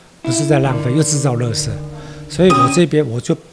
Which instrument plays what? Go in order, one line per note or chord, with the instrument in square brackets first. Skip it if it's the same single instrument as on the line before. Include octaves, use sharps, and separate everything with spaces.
[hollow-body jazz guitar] E4
D3 D#3
[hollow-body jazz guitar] D3 C#4 G4 [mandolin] D#6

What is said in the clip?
不是在浪费，又制造垃圾。所以我这边我就